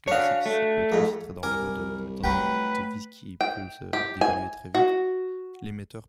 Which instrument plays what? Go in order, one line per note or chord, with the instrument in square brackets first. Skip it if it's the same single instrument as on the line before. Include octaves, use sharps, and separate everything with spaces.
[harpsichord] D4 F#4 [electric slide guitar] C#5 F5
[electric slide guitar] A3
[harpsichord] F2 G#2
[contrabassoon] C2 [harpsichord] A#4 G#5 D6
[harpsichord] F#3 G5 [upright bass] A3 [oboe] B4
[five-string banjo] G5
G4
G#5
F#4